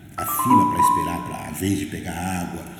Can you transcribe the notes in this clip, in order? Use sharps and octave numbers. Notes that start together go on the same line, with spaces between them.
E6
D6
C6
D4 F#4 B4 B5
B5
C6